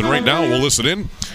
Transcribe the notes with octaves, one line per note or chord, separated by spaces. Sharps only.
E4
B3
D#3
E4